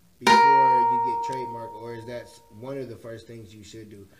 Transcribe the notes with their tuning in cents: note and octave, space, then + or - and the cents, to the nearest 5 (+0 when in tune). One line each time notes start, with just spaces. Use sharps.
A#4 +0